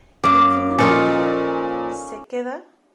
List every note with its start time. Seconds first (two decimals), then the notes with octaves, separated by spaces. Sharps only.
0.24 F#2 A#3 D6
0.78 A#2 F3 C#4 D#4 F4 A4